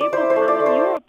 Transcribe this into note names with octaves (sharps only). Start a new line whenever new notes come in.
D5
E4 C5
C5
A3
D5
A3
C5